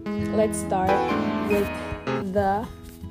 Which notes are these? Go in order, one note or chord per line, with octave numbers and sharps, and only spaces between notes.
G#3
F#4 A4 B4 G5 G#5
G#2 A3 D4 C6 D7
E2 D#4 D#7
C3 A3 G#4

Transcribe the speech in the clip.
let's start with the